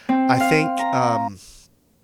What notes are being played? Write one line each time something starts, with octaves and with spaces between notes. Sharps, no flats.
C4
F5
A#5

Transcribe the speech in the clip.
I think, um,